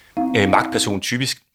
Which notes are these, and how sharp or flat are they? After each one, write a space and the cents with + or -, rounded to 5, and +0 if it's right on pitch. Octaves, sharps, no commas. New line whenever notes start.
C4 -15 E4 -45 F5 +0